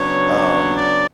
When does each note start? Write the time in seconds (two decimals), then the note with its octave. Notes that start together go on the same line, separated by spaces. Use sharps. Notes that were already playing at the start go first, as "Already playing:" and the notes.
Already playing: C#3 F#3 B3 D4 C#5
0.75 D5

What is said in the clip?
Um,